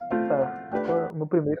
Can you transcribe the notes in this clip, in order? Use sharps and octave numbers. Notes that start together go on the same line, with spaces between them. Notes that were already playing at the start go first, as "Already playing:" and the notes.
Already playing: F5
A3 C4 F4 F5
F#5
A3 D4 G4 B4 G5
F#5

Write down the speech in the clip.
Tá. Qual é primeiro?